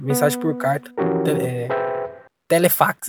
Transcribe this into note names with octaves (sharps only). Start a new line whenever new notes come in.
B3
E3 F3 C#4 F#4 G4 A#4
G#4 B4 C5 E5 G5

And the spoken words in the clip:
mensagem por carta, tele eh, telefax,